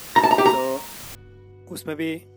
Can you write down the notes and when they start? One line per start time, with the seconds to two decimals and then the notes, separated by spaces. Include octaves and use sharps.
0.16 A#5
0.23 A5
0.31 A#5
0.38 G4
0.46 A#5